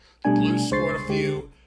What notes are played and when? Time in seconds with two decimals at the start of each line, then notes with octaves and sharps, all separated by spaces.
0.25 B2 G3 A3 D4 G#5
0.71 C#2 G#3 C5 C#6 A6 C7
1.09 D3 G#3 G4